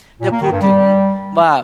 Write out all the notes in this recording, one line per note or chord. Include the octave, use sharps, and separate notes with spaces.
A#2
A#3
D#3
G2
G3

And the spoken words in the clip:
ได้พูดถึงว่า